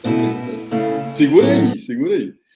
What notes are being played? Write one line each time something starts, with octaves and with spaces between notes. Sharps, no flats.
B2 A3 E4
C#3 A3 C#4 E4
A2 F#3 B3 E4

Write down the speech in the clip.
também, velho. Segura aí, segura aí.